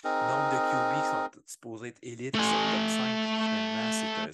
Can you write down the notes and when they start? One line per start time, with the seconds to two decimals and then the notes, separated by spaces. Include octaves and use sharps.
0.04 C4 D#4 G#4 A#4
2.34 A3 G#5